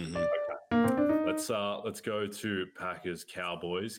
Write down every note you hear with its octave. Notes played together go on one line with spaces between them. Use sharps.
D5
A#3
C4
D4
D#4